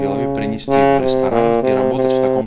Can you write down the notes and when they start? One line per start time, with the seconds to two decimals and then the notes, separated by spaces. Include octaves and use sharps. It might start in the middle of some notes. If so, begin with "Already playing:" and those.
Already playing: C#3
0.68 C#3
1.00 C3
1.31 A#2
1.62 C3
1.95 C3